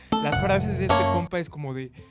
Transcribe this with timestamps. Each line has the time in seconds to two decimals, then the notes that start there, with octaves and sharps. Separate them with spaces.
0.12 A3 A4
0.32 F1 A2 F#5
0.89 F#2 A3 A#3 C#5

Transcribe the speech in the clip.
Las frases de este compa es como de,